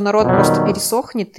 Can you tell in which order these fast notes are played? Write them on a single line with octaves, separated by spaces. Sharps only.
F2 B2 F#3 G3 D#3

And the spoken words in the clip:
народ просто пересохнет,